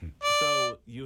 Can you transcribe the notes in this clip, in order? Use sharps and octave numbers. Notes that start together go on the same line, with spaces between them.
D5